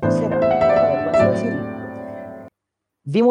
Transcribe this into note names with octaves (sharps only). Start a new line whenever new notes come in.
A2 E3 B3 D4 C5
C5
E5
F#5
E5
D5
E5
E5
A2 F#3 C4 D5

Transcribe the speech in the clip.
tercera, no me avergüenzo de decirlo. Vimos